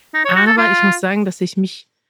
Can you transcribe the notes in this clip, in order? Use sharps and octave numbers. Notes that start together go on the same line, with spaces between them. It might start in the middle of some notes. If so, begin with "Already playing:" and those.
D#4
C#5
F#4
A4
F4